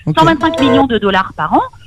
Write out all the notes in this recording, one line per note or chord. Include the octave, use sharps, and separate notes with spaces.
E4
A#2 B4 C5 E5 A#5